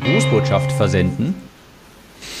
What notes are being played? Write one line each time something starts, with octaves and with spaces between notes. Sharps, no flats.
C#3 C4